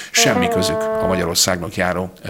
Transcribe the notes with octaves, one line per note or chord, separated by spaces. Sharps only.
A#3
A3
B3
A#3
A3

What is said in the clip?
semmi közük a Magyarországnak járó